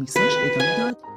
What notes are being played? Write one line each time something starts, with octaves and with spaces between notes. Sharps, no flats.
B4
G#5